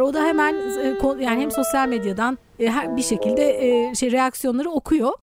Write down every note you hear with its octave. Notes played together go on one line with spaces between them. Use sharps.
G4
A3
E5
A#4
E3
G#2
A5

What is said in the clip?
O da hemen yani hem sosyal medyadan bir şekilde şey reaksiyonları okuyor.